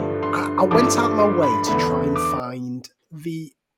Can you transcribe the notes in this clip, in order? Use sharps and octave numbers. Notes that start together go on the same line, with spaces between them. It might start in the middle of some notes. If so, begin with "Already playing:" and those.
Already playing: G2 D3 F3 A3
C6
G2 F3 A3 D6
C6
B5
E2 D3 A3 B5
D6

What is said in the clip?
I, I went out my way to try and find the